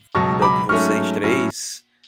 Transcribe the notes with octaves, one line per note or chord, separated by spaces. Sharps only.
C#2 B2 F#3 A5 C#6
B5 D6
G#2 F#3 A3 C#4 C#6 F6
A2 F#3 C#4